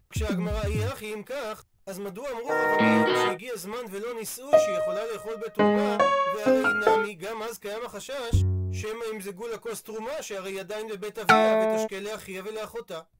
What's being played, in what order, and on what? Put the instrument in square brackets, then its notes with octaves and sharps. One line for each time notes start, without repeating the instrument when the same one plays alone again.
[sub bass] C#2
F3
G#1
D2
G2
[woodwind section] B2 D#3 A#4
[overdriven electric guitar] A2
F#4 D#5
[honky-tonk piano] D#5
G#3
C#5
C4
F6
A4
[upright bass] F#2
[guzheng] A3 [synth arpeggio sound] F#5 E6